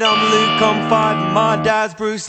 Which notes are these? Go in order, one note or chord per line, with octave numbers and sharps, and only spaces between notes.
D#2 D5